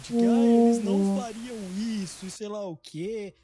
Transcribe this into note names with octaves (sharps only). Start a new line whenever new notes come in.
A#3
G3